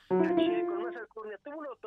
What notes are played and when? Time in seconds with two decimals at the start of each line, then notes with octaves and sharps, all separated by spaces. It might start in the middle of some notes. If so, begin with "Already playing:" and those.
0.11 F#3
0.19 E4
0.28 F4
0.37 E4
0.46 F4